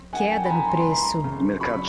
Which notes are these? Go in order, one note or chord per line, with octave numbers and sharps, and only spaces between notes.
F#2 F#5 G#5
G5 A5
B5
F#2 G#5 A#5
C6
B5
C#2 A#5 C6
C#3
F#3 B5 C#6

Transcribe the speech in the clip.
queda no preço. No mercado de